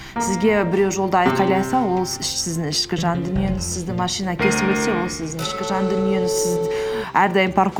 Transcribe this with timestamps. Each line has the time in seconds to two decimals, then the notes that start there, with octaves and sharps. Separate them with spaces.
0.16 A#3
1.25 C3
2.98 E3
3.14 C#3
3.35 F1
3.57 F2
3.89 A#2
4.39 D2 A#4 C7 D#7
5.39 F#3 A3 A4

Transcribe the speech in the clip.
Сізге біреу жолда айқайлай жасаса ол сіздің ішкі жан дүниеңіз сізді машина кесіп өтсе ол сіздің ішкі жан дүниеңіз. Сіз әрдайым